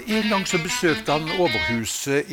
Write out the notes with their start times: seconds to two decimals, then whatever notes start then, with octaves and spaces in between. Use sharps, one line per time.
0.12 A3
0.22 A#3
0.31 A3
0.50 A#3
0.69 B3
0.88 A3
1.08 A#3
1.27 D4
1.46 D#4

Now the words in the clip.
en gang så besøkte han overhuset